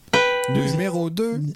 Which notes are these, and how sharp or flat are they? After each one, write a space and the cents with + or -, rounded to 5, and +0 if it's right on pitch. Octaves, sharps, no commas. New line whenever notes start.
B4 +0 G5 +0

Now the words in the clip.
Numéro 2.